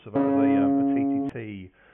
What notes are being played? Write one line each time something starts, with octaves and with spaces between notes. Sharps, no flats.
C#3